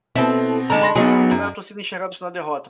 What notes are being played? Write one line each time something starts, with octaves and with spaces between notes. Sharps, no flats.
B2 B3 C4 E4 A4
D3 G#3 D#4 A5 A#5
B5 C6 A#6
F#3 B3 D#4 G#4
F#2